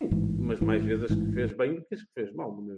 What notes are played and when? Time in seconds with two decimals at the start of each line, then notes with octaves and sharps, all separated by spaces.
0.11 A1 G#2 E3
0.61 A1 G#2 E3
1.09 A1 G#2 E3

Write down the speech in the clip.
mas mais vezes as que fez bem do que as que fez mal, no meu